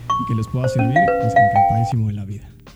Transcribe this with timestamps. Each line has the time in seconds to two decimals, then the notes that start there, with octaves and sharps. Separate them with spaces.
0.10 C#6
0.64 C5
0.79 C#4
0.96 F5
1.08 B4
1.36 F5
1.56 G5